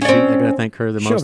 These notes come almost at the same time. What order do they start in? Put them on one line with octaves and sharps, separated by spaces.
C#4 D5 C4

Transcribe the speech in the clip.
She I got to thank her the most.